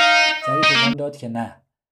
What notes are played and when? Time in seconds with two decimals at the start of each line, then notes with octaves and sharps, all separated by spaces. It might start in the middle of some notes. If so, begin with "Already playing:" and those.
Already playing: D#4 F5
0.43 D#5
0.63 D#4
0.75 A#3